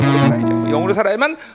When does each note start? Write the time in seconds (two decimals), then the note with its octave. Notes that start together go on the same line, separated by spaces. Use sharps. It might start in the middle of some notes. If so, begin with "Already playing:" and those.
0.01 C#3 E4
0.22 A#2
0.43 E4
0.64 E4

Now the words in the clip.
영으로 살아야죠. 영으로 살아야만